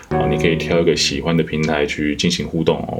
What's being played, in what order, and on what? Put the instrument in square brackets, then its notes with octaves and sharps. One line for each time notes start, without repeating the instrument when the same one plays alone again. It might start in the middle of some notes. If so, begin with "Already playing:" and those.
[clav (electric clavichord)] D#2 [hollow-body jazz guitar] F#4 C#5 F#5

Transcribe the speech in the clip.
啊，你可以挑一个喜欢的平台去进行互动哦。